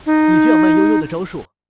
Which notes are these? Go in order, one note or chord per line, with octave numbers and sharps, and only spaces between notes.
D#4